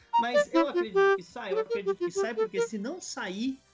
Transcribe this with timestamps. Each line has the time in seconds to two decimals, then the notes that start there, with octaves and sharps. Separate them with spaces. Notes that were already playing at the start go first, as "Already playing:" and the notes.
0.14 A#5
0.34 D5
0.54 E4
0.74 F4
0.94 G4
1.51 G4
1.55 A4
1.70 A#4
1.86 G4
2.00 F4
2.15 G4
2.37 A4
2.56 A#4